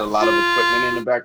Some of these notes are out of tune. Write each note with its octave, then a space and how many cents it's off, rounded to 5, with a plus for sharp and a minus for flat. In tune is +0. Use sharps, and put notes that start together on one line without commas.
F4 -15